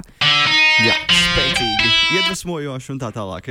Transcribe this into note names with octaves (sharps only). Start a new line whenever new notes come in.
D3
D#4
F3
G5
E4